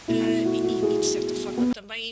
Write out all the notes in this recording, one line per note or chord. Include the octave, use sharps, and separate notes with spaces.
B2 A3 E4
E4
F#4
F#4
E4 G#4
B3